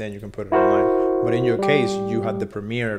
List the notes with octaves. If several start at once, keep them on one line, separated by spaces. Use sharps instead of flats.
E4 F#4 A#4 C5
G3 G4